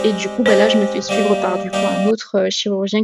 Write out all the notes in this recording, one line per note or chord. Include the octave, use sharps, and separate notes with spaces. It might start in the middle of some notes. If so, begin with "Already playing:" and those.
Already playing: G#3 C4 D#4 G4 D5
G#3 C4 D#4 G4 C5
G3 A#3 D#4 G4
G3 A#3 D#4 G4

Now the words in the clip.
Et du coup, bah là, je me fais suivre par du coup un autre chirurgien